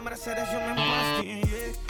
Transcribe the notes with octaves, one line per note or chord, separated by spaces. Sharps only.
E5 G#5
D3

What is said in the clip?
Mercedes yo me empastillé